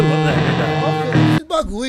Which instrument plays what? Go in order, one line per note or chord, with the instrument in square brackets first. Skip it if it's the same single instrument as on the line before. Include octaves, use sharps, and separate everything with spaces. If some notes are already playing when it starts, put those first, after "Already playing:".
Already playing: [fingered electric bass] D#3
F1 F2 D3
A#2 D#3